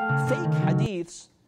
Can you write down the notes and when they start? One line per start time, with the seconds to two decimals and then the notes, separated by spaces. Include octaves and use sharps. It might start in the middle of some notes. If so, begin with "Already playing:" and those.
Already playing: A3 F5 G5
0.09 C#3
0.27 C#3
0.44 D#3
0.62 F#3